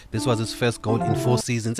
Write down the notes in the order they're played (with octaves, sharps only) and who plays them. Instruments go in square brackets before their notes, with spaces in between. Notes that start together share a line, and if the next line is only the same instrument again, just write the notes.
[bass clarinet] D4 [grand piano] E4
[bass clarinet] C4 [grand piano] G4
[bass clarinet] F3
[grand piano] F4
[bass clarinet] D3
[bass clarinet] C3 [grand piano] E4
[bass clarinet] B2 [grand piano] A3